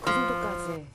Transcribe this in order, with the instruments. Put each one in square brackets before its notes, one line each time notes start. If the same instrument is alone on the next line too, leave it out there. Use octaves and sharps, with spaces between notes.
[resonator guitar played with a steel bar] F3